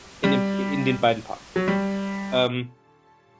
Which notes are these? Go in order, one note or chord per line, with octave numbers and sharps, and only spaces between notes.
G3
F#3
G3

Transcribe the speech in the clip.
in, dem, in den beiden Parks. Ähm,